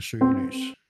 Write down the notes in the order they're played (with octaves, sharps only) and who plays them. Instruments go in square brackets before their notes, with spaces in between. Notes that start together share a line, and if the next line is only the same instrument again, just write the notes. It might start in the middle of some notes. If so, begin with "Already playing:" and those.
[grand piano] C4